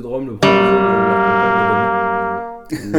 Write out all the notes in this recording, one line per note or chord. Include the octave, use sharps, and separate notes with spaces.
F#2 G3 A#3